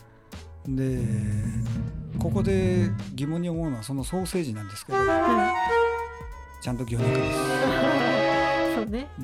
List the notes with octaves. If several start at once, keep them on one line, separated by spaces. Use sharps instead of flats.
G#2 B2
D2 A#2
D#2
F1 A2
G2 D3
A1 G2
G4
E4
F4
F#5
A#5
A#4
C3 D#3 E5 D#6 E6
C#3 C4 C#4 G4 C5 F#5 B5
E4 C#5 D#5 E5
G#5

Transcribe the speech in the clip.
でここで疑問に思うのはそのソーセージなんですけどはい。ちゃんと魚肉です。そうねう。